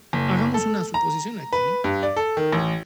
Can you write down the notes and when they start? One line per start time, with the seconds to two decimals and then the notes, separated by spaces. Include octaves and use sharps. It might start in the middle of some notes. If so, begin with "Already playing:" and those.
0.13 F#1
0.54 A4
0.94 A#5
1.53 B4
1.84 G2
2.03 D5
2.16 A4
2.37 D#3
2.52 A1